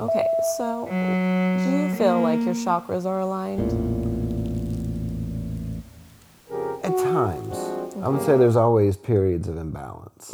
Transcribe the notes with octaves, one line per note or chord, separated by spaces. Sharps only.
E5
F#3
A#3
A1 E2 A#2
F2 C#3 G4 G#4 A#4
F#4
F3 G3 G#3 C4 D4 F#4
A2 C#3 A#3 C#4 G4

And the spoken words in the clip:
Okay, so do you feel like your chakras are aligned? At times, I would say there's always periods of imbalance.